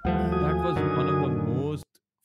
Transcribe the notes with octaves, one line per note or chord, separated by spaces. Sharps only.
D#2 F3 G3 A3 F#5
F#4 G#5 D#6
F#2 D3 D#3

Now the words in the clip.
That was one of the most